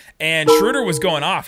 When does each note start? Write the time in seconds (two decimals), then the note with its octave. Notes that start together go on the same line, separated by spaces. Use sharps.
0.46 D#4 A#4 G#5 B5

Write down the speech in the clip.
And Schroeder was going off.